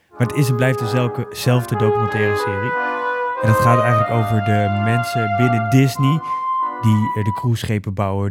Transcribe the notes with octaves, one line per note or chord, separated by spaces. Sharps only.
G#3 D4 F4 G#4
G3 B3 D#4 G4
G3 B3 F4
G#4
G3 C4 D#4 G#4
B4
B3 D4 F4
C4 D#4 G4 C5
D#5
G3 B3 D4 F5
G3 D4 F4
B3 D4 G4
B3 D4 F4 C6
C6
B3 D4 F4 B5
B5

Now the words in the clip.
Maar het is en blijft dezelfde documentaire serie. En dat gaat eigenlijk over de mensen binnen Disney... die uh, de cruiseschepen bouwen.